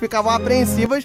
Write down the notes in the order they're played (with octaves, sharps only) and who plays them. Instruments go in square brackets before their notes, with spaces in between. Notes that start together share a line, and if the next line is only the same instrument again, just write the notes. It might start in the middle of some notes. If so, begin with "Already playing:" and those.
[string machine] F2 C3 G#3 C4 D#6